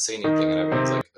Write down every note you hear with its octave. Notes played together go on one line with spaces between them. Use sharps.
D#3 D#4
C3 C4